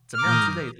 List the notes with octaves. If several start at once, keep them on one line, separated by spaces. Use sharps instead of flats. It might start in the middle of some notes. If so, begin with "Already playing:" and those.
A#5 D6 D#6 F6 G6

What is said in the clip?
怎么样之类的？